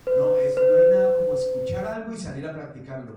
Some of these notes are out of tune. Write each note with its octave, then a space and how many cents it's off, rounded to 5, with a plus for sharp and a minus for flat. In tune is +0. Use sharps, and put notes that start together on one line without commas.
C5 -45
C5 -40